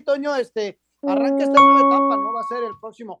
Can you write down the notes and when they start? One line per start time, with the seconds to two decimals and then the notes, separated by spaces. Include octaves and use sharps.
1.05 C#4
1.57 C#6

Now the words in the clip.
Toño, este, arranca esta nueva etapa, ¿no? Va a ser el próximo